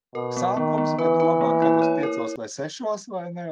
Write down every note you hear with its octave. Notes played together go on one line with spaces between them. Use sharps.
B2 A#4
B3
D#3 B3
B3
E3 B4
B4
A#3
E4
C#5
A#4